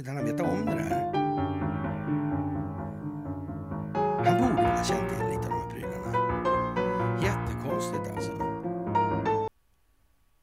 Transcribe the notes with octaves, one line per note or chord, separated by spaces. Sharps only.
D3 D4 D5
F#2 B3 B4
G#1 E4 E5
G#1 F4 F5
D3 G4 G5
F#2
G#1
G#1
D3
F#2
G#1
G#1
D3
F#2
G#1
G#1
F#3 G#4 G#5
A#2
F4 F5
A#1
F4 F5
A#1
F#3 G4 G5
A#2
A4 A5
A#1
A#4 A#5
A#1
F#3 B4 B5
A#2
B4 B5
A#1
C5 C6
A#1
F#3 B4 B5
A#2
A#1
A#1
F3 C5 C6
G#2 B4 B5
A1 A#4 A#5
A1 A#4 A#5
F3
G#2
A#4 A#5
A1
A4 A5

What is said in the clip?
inte han veta om det där? Han borde väl ha känt till lite av de här prylarna. Jättekonstigt alltså.